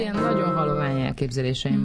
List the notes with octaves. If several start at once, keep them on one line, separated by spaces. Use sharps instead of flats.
D#3 F#3 G#3 E4 C5 D#5 E6